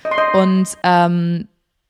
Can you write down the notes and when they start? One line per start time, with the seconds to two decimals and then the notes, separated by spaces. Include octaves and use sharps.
0.05 D#5
0.11 C6
0.18 D#5